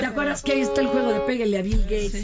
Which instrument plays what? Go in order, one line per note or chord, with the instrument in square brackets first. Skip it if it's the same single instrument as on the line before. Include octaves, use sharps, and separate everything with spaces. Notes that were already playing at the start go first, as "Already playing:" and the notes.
[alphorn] C#4 [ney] G#4
[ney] G#4